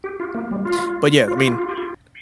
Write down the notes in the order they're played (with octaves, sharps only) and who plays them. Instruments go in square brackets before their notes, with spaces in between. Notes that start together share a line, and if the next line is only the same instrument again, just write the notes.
[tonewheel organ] G4
F4
A#3
G3
F4
F4
G4
F4
F4
G4
F4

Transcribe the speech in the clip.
But yeah, I mean